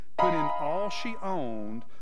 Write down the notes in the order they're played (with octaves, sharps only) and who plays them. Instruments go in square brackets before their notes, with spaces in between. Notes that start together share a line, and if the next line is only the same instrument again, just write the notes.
[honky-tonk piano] D#5 F5 G#5 A#5 B5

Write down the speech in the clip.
put in all she owned,